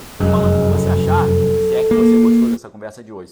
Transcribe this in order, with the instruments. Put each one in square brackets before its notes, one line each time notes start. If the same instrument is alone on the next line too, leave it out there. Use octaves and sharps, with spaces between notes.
[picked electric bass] F1 F#2 [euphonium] G#3
[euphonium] A4
[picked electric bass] A#3